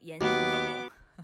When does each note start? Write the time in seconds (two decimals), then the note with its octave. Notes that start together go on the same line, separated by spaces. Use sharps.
0.21 D#2 B3 F#4 D6